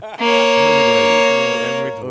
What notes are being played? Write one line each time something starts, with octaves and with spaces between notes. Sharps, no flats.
A#3 C#5